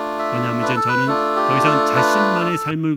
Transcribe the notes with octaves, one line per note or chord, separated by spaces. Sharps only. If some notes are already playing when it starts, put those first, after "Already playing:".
Already playing: A3 D4 F4
E5
B4
A4
B4
A3 D4 F4 A4
G4
A4
B4
A4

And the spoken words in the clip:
왜냐하면 이제 저는 더 이상 자신만의 삶을